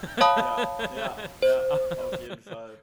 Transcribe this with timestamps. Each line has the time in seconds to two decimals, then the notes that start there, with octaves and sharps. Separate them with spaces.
0.21 C#5 F5 A5 B5 D#6
1.42 C5